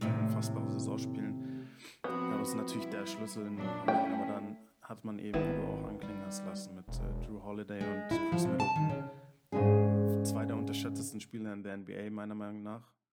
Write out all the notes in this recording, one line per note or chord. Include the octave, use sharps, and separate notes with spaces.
D#2 A2 C3
F3 B3 C4 F#4
G3 E4
A#2 F#3 D4
A3 C#4 E4 G5
G#1 D#3 B3 E4
G3
E1
G#3
E4
F3
C3
A5
D#3
C#3
G#2 C#3 G#3 D4 G#4